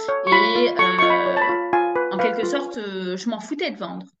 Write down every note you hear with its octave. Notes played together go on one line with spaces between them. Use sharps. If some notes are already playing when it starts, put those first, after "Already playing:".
Already playing: A4
C#5
C#6
F4 B5
F4
A4 C#6
F4 C#6
B5
C#5
A5
B5
F4
F4 G#5
B4
B4 F5
F4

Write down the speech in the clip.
Et euh, en quelque sorte, euh, je m'en foutais de vendre.